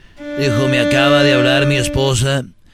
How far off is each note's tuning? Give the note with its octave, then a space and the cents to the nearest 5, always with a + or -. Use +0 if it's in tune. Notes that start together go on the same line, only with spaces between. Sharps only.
D4 -5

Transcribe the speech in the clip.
Dijo, me acaba de hablar mi esposa